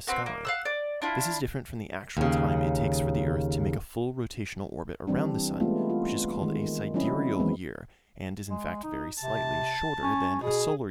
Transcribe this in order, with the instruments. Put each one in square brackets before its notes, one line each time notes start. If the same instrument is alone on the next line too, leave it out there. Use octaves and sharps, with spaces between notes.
[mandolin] C4 F#4 B4
A#3
F5 F#5 E6
D5
D4 E4 F4
[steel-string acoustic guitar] D#2 C#3
[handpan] E3 G3 C4 D4
G#3 A3 B3 E4 F4
F4
D#3 G#3
F#3 C4 C#4 E4 D#5
E3 F#3 G#3 B3 C4
[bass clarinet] G#3
D#4
[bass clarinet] C3 [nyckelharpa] A5
[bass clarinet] C#4
[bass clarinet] B2 [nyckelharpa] G#4